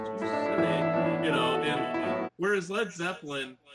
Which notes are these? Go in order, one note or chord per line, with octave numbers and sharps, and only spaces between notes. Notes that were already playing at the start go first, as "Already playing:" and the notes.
Already playing: A2 A3
A2 A3 E4
D4
E4
A2 E3 B3 E4
D4
E4
A2 E3 B3 D4
E4
B2 A4
B3
A4
F#4
B2 B3
E4
E4
A2 F#3 B3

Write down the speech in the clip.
too silly," you know. And whereas Led Zeppelin,